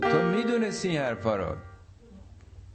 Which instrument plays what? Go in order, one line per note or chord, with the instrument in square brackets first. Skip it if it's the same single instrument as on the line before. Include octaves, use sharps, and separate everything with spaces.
[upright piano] A#3 G4